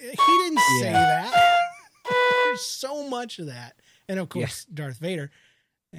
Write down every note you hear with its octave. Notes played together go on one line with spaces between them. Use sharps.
C#6
B5
F#5
F5
B4